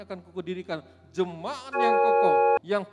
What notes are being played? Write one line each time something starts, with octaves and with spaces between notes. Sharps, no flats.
F#4 A#4 C#5 G#5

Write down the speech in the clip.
akan kukudirikan jemaat yang kokoh, yang